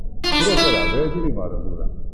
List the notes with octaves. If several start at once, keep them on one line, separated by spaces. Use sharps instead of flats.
F4
D4
B4
F4
E4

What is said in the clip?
သိတဲ့ခက်တာပဲရှိနေမှာတော့သူက